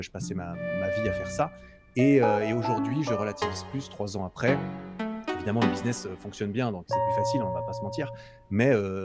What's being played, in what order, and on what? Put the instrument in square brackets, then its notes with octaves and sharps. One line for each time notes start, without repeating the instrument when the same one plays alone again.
[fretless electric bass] C3 F3 D4
[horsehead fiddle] D5
[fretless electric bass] B1 F#2
[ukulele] D#5
D#4 B4 G#5
E5
E4 A5
C#4
D5 B5
[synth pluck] F#2 G#4 A#5 C6
F#2 C#3 E3 F#3
A3
D#4 F#4
F#3 G3 B3 D4 F#4 G4
[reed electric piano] A#2 C#5 A#5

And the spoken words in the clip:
je passais ma, ma vie à faire ça. Et, et aujourd'hui, je relativise plus trois ans après. Évidemment, le business fonctionne bien, donc c'est plus facile, on va pas se mentir. Mais